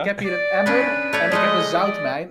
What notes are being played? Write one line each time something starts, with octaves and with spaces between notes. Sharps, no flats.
D5
B3 C#4 D4 B4
A3 C#5 D5
F3 G#3 A3 D#5
D5